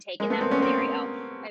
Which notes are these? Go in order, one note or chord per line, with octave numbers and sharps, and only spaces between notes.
G#3 A#3
A3 B3
A#3 C4
B3 C#4
A#3 C4